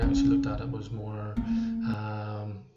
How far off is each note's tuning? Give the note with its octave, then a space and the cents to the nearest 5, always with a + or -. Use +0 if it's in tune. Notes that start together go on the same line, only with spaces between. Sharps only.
C#4 +10
D#4 -35
A#3 -45